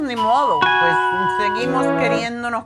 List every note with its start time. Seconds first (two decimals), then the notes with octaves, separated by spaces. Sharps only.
0.17 B5
0.62 F#4 G#5
1.60 E3 C#4 B4